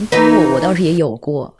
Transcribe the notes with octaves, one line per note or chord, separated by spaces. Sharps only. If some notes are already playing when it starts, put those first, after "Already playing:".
E3 D#4 B4